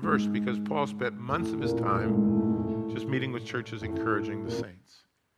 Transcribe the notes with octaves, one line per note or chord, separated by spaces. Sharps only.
G#2 G#3
A2 A3
A#2 A#3
A2 A3
G#2 G#3
A2 A3
G#2 G#3
A2 A3
A2 A3
A#2 A#3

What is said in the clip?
verse because Paul spent months of his time just meeting with churches, encouraging the saints,